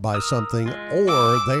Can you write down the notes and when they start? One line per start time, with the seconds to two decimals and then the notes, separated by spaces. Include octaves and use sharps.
0.14 A#4 D#6 E6
0.66 G#3 F4
1.08 D6 E6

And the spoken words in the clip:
by something or they